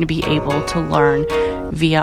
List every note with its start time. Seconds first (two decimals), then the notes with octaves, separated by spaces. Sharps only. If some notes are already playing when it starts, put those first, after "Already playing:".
0.22 G#2 B2 F#3
0.50 G#4 C#5 F#5 A5 A#5
0.67 F#4 G#4
0.93 A#4
1.30 F#2 D#4 F#4 D#5 F5